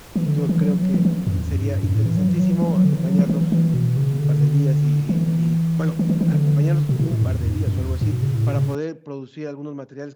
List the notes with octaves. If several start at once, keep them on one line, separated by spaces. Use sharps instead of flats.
E3
D3
E3
E3
F#3
E3
F#3
E3
E3
F#2
E2
F#2
G#2
F#2
F#2
A2
E3
F#3
E3
F#3
E3
E3
F#3
D3
E3
F#3
E3
E3
E3
B2
C#3
D3
E3
E3
E3
E3
D3
B2
B2
A2
F#2
E2
G#2
F#2
F#2
E2
G#2
B2
C#3
A2
B2
C#3